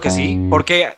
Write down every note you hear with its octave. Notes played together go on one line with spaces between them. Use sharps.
F#2